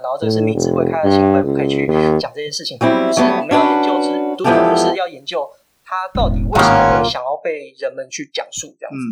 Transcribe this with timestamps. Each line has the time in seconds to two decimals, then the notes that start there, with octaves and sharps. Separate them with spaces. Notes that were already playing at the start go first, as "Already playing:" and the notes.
0.22 A2
0.54 F1
1.04 G2
1.43 C#2
1.88 D#2
2.81 F#3 G3 C4 E4
3.17 F#3 G3 A3 B3
3.51 C#4 D4 F#4 B4
4.44 E2 F3 G#3 B3 G4 A4
6.15 E1 A1
6.55 G#1 A2 D#3 G3 A#3 C#4 F4 F#5
6.89 B1